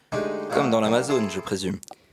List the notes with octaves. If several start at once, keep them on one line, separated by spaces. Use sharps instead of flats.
D3 G#3 A3 D#4 G4 A4
F3 F#3 G#3 A3 F4 F#4
B1 G3 A#3
E4 G#4 A4 G5 A5 C6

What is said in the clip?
Comme dans l'Amazone, je présume.